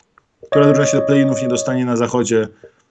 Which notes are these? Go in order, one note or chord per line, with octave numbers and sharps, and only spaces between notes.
C#5 D#5